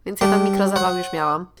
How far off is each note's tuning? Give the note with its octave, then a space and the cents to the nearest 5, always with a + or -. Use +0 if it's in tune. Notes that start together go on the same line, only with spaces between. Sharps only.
G3 +0 D4 +0 G5 -20
C#5 -45 F#5 +10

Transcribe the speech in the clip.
Więc ja tam mikrozawał już miałam.